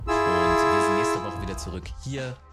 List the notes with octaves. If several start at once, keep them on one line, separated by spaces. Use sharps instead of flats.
E4 F4 G#4 E6